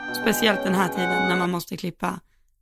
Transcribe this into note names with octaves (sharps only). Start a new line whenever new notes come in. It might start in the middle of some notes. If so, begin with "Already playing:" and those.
Already playing: B3 D4 G5
B2
G#3
B2
C#4
B2
B2
G#3 F#5
G#3
G#4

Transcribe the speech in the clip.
Speciellt den här tiden när man måste klippa